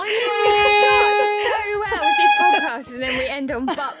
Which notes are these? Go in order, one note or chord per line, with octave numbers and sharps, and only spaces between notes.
G#4
G#5